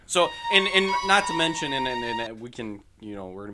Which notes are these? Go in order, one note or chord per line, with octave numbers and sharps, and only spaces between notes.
A#5
C#6
B5
A#5
A#5